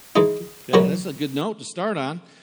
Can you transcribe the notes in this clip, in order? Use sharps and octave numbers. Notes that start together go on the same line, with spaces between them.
E3 G#3 D#4
B2 F#3 B3 F#4 A#4